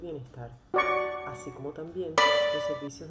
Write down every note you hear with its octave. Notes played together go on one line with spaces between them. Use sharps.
F#4 D5 C#6
D5 B5